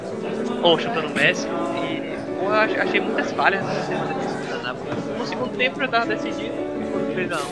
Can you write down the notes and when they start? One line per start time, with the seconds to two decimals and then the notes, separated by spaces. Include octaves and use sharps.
0.03 G3
0.12 F#3 A3
0.24 G3
0.31 A3
0.39 G3 B3
1.19 A3 C#4
1.37 A3 C#4
1.51 F#4
1.56 C#4 E4
2.27 D4 F#4
2.45 D4 F#4
2.59 F#4
2.63 C#4 E4
2.75 G3
2.83 A3
2.91 B3
2.98 A3 C#4
3.16 G3 B3
3.35 F#3 A3
3.61 D3 F#3
3.89 F#3 A3
4.04 C#4
4.15 G3 B3
4.85 D4
4.96 A3 C#4
6.03 C#4 E4
6.14 D4
6.22 C#4 E4
6.57 D4 F#4
6.75 A3 C#4
6.93 A3 C#4
7.11 A3 C#4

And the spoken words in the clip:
Ou chutando o Messi. E eu ach- achei muitas falhas no sistema defensivo da Napoli. No segundo tempo já estava decidido, ficou no 3x1.